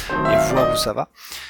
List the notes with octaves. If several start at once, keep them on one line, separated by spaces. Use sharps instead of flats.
D#3 F#3 A3 C4 C5
E5
F5
D5
D#5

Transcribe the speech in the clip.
et voir où ça va.